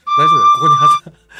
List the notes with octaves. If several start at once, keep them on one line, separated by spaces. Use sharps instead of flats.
D6